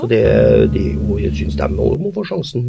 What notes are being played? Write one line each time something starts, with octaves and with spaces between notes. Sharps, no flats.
D2 C#3 G#3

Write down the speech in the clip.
Så det, det jo, jeg syns de må få sjansen.